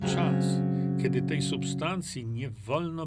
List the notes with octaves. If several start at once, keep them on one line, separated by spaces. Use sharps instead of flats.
C#3 F#3 G#3 C4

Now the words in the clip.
czas, kiedy tej substancji nie wolno